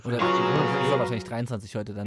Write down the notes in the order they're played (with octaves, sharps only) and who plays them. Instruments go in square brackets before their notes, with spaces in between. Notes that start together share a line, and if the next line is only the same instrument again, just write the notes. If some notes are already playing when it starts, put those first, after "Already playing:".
[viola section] F#3 [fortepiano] F4 C#6 [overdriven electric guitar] G#4 C#5 [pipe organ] B4 F5 A#5